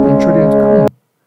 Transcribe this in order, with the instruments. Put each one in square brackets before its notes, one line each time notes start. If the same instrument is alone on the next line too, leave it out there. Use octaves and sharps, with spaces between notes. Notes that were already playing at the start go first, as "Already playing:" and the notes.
Already playing: [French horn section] C#3 G#3 C#4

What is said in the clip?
Quem te orienta o caminho.